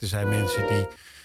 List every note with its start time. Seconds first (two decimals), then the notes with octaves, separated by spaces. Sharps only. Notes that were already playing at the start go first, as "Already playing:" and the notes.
0.21 F2 D3 F3 B4
0.52 D#2 C#3 F3 A#3 D4 A#4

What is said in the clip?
Er zijn mensen die